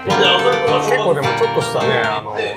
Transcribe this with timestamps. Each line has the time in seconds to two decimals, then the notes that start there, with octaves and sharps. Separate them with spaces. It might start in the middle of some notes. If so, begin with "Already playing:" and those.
Already playing: C4
0.10 D3 G3 A#3 F4
0.24 G4
0.39 A4
0.52 D5
0.67 D3 A3 D#5
1.22 A#2 G3 A#3 D5
1.43 A#4
1.61 A#4
1.80 A#2 A3 C5
2.04 A#4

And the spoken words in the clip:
結構でもちょっとしたねあの